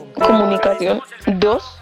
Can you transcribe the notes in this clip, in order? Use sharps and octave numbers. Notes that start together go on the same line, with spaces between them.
F#4 A4 E5 B5